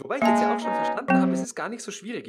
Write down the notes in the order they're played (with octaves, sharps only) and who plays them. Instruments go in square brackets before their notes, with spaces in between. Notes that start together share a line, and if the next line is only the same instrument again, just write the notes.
[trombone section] G#3 [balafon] A#3 A5
[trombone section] B2 C#4 D#4
[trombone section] C3 [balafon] F#3 C4